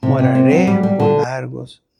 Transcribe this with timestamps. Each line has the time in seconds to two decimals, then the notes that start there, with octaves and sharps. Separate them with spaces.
0.03 C3
0.19 C3
0.35 C4
0.51 F#3
0.67 G3
0.83 G3
1.00 D3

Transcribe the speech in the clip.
moraré por largos